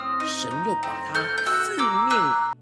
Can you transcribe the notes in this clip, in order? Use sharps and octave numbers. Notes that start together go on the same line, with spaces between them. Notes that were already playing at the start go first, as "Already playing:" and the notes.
Already playing: C4 D#6 F6
D#4
D#4
C4
A4 F6 G6
G6
F#4 E6 F#6
A#3 D6 E6
A#3 E6 F#6